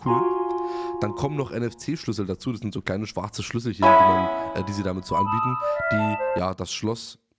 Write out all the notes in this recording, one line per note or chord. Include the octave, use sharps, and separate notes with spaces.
F4 F#4 G#5 A#5 C6
G#3 B3 C#4 E4
B5
A5 D#6 E6
D5
E5 F6
A5
C5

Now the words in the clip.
cool. Dann kommen noch NFC-Schlüssel dazu. Das sind so kleine schwarze Schlüsselchen, die man, äh, die sie damit so anbieten, die ja das Schloss